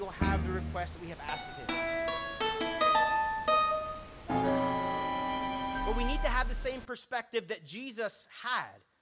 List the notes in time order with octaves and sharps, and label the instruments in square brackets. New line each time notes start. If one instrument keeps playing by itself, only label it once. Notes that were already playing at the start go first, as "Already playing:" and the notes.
[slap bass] D#2
[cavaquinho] F#5
E4
C#5
A4
E4
D#5
A5
D#5
[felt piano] B1 F2 G#5 [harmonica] F4 A4 F5
[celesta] C#5 D#5 [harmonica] G5 B5
[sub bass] D1 [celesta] G6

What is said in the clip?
will have the request that we have asked of him. But we need to have the same perspective that Jesus had.